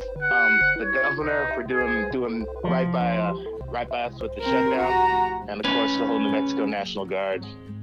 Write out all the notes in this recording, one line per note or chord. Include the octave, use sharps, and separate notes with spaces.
F#5
C#5
D#4
G#4
F3
C4 A#4
F#4 A#5
C#4 B4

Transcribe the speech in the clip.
um, the governor for doing doing right by uh, right by us with the shutdown, and of course the whole New Mexico National Guard.